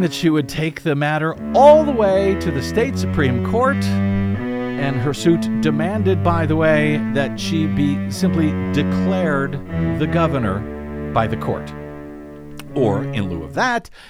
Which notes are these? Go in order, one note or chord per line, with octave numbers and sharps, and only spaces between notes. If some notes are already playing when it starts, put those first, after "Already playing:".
Already playing: C#3
D2 D3
E2 E3
F#2 F#3
G2 G3
B2 B3
A2 A3
G2 G3
A2 A3
G2 G3
F#2 F#3
E2 E3
E2 E3
D2 D3
C#3